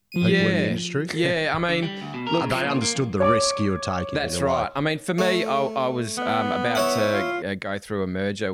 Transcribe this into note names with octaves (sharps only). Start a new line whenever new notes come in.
F3 D#7
D3
G3
D2
B2
A#4
C#3
F3
A#2
A#3
F2
C#5 D6
A3
B3
E4 C#5 E5
F4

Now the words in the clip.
people in the industry? Yeah, I mean, look, they understood the risk you were taking. That's a way. right. I mean, for me, I, I was um, about to uh, go through a merger